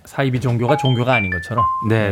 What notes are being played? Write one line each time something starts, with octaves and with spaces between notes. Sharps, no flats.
G#5
G7
D7
A6
C6